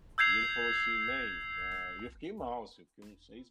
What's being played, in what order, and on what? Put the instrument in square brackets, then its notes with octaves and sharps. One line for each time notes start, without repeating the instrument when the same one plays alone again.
[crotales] E6 G6 G#6 C7 F7